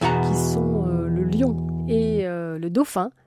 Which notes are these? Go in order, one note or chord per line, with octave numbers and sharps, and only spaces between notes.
E2 B2 F#4 F#5 A#5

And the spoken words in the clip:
qui sont le lion et euh, le dauphin,